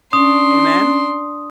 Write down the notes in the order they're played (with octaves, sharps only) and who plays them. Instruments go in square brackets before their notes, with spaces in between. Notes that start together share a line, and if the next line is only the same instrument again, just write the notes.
[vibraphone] C#4 [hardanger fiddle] D4 C6 [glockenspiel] D#6